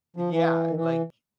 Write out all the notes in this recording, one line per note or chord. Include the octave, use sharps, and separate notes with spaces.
F3
E3
D#3
E3